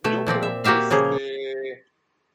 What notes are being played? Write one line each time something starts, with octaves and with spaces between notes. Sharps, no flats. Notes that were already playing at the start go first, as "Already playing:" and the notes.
B2 A3 E5
A#2 F3 C4 D5
E5
A#3 F#4 G4 E5 F5
C#3 F3 A#3 G#4